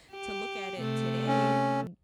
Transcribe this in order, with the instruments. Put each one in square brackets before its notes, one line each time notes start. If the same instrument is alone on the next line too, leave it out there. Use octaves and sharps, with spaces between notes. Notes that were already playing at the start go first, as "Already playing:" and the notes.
[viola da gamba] G4
C3 A3
[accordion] C#4